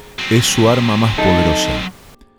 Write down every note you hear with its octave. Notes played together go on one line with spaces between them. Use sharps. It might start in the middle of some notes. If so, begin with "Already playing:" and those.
F#3 C4
D#4 A4